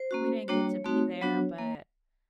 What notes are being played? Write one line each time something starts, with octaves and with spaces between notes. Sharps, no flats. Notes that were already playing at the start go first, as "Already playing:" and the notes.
Already playing: C5
A#3 C#4 F#4
G3 A#3 D4 F#4 C#5
A3 C4 D#4 F#4
F#3 B3 D4 F#4
A#3